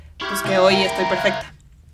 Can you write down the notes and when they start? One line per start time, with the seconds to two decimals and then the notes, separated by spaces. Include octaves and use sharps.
0.21 E4 G4 C#6 F6 G#6
0.45 C#2 E4 E5 F5 G#5
0.70 E4 A#4 G5 A#5
1.11 F5 F#6 G#6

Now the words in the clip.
pues que hoy estoy perfecta.